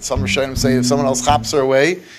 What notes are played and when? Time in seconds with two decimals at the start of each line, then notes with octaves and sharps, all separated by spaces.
0.16 G2
0.56 A2
0.61 B2
1.29 A2